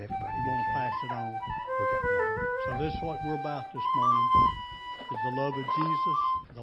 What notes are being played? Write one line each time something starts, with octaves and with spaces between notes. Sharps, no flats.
G5
G5
A5
C6
B5
F5
G5
G5
B5
A5
B5
C5
B4
A4
B4
C5
G5
B5
C6
B5
D6
C6
C6
B5
A5
A5
B5
C6
C6
D6
C6